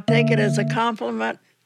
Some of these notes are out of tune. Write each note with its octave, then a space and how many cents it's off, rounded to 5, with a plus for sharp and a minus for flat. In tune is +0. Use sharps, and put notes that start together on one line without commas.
D3 -10 A#3 -15 E5 +0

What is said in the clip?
take it as a compliment,